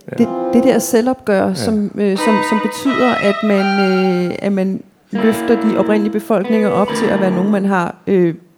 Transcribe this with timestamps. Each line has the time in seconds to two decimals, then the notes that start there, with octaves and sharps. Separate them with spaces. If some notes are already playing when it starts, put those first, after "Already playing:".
0.15 E3 F3 C4 F4
2.15 D#4 B4
2.85 D#5 E5
3.57 G5 F6
5.15 A#3 E4
6.44 B3
6.88 E2 D3 F#3 A3 A#4 B5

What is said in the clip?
det, det der selvopgør, ja. som, øh, som, som betyder, at man, øh, at man løfter de oprindelige befolkninger op til at være nogen, man har øh,